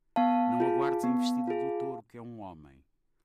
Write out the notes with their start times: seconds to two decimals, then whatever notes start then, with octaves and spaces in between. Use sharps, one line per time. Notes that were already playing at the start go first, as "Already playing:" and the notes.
0.16 B3 F5 A5
0.60 F4 G#4
1.04 B3
1.47 F4 G#4